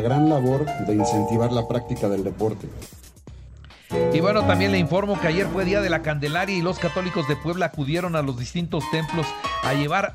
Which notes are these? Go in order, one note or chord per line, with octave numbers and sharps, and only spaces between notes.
F#5
A4
A4
F5
A#4 D5 F#5 G#5 A5
B2 F3 G#4 B4
G2 C#4 D4 D#5 G#5
D2 A#3 D4 D#5 G6
A#1 E3
F4 A#4
C5 D5 A5 B5 C6
D#4 C6
A5
D#4 G5
G#4
D#5 E5 C#6
F4 A4 D#5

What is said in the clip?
gran labor de incentivar la práctica del deporte. Y bueno, también le informo que ayer fue Día de la Candelaria y los católicos de Puebla acudieron a los distintos templos a llevar